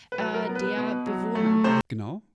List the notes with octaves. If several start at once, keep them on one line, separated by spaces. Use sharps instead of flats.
B4
F#3
A#4
B3
B4
B2
F#3
A3
C3 C5